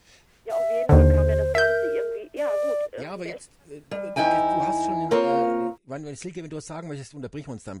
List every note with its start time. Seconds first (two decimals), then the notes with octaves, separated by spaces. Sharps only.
0.51 E5
0.89 D#2 D3 C5
1.55 A#4 E5 G6
2.38 D5
3.91 G3
4.16 E2 G2 D#4 E4 G5 G#5
5.11 A#3 C4 F4 A#4 C#5